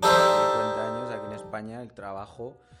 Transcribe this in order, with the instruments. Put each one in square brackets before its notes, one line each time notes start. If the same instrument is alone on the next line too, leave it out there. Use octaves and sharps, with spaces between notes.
[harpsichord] D4 D#4 G4 A4 C5 E5